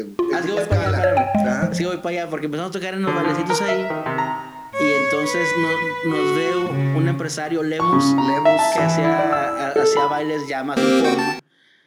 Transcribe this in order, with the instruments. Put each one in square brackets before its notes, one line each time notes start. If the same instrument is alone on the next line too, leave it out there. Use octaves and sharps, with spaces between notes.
[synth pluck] F4
G#6
D5
G2
E6
C#5
G5
G#3
F3
[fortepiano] D3
F3
A#4
E5
D#3
C3
A#5
[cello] C#5
B4
F#4
C#3
[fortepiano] C#6
C#3
A#5
E5
A5
E3
E4
D5
E6
A4
B5
[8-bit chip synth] A#3 C4 G4
F#4 G5
A5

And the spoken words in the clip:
el Ah, voy para allá, espérame. Que voy para allá porque empezamos a tocar en los bailecitos ahí y entonces no- nos ve un empresario, Lemus, Lemus. que hacía, ha- hacía bailes ya más en forma.